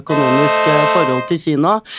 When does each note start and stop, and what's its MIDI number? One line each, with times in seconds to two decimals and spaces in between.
0.10 1.28 57
0.10 1.28 72
0.10 1.28 75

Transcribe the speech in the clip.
økonomisk eh, forhold til Kina.